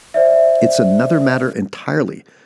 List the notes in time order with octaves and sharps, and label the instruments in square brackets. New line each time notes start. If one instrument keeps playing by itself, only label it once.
[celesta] C5 D5 E5